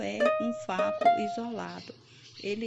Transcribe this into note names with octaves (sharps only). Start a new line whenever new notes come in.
D5
D#5
D#5
D#5
F5